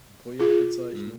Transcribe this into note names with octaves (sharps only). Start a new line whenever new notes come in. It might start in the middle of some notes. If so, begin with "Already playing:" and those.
F4 G#4